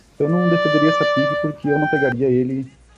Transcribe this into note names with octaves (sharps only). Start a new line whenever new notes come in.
D5
G5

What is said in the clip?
eu não defenderia essa pique porque eu não pegaria ele